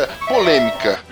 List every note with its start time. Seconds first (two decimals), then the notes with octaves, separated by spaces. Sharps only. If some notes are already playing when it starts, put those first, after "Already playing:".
0.21 C#6
0.27 E5
0.33 D5
0.39 A#5
0.46 E5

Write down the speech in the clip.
polêmica.